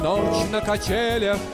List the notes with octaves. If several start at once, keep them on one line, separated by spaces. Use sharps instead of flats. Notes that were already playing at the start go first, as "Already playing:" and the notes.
Already playing: D#5
F#2 E3 A3 C#4 E4
E5
G#5
G#5
F#5